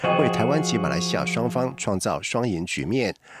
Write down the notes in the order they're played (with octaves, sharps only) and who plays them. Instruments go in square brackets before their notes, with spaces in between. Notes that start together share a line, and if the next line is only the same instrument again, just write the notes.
[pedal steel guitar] F3 F#4 G#4 [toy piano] C5 D#5 G5